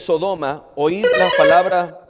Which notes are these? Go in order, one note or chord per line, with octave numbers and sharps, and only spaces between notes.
B4
D#5
B5
C#5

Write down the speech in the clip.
Sodoma, oíd la palabra